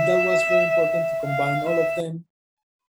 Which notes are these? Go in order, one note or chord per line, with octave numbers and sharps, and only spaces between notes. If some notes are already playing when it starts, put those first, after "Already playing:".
Already playing: E5
F5
E5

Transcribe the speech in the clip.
that was very important to combine all of them